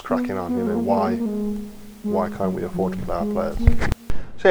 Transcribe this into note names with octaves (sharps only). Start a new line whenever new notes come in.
B3
B3
A#3
G#3
A#3
A#3
G#3
A#3
A#3
G#3
G#3
F#3
F3
F#3
G#3
A#3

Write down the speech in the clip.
cracking on? You know why why can't we afford to play our players? So